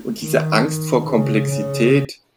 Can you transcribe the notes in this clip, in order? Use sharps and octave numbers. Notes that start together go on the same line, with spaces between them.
D#3
C#3
C#3